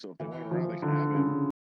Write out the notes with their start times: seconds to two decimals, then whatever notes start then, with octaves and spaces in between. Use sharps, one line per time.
0.20 E3
0.51 F3
0.83 D3
1.14 C#3